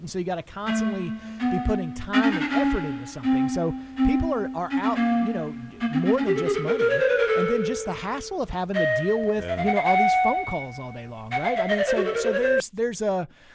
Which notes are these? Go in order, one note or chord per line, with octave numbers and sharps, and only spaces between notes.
A3
B3
C4
C#4
D#4
D4
C#4
C4
C4
C#4
C4
A#3
A#3
C4
C4
C#4
G4
A4
G#4
A4
A#4
A#4
C#5
C5
B4
A#4
A4
D#5
E5
F5
F#5
F5
F#5
F#5
F5
E5
D#5
D5
C5
F#4
A4
A#4
C5
C#5
C5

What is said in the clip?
And so you got to constantly be putting time and effort into something. So people are are out you know more than just money, and then just the hassle hassle of having to deal with yeah. you know all these phone calls all day long, right? I mean, so so there's there's a